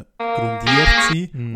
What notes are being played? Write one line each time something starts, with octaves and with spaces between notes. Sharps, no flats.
A#3
A#3 G#4
C#6